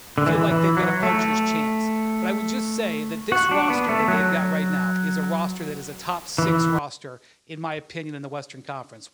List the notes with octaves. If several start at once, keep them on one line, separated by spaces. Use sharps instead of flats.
D3
E3
E3
F#3
A3
F#4
D4
B3
A3
F#3
E3